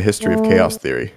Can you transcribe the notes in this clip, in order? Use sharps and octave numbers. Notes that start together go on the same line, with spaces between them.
A3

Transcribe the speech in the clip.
history of chaos theory.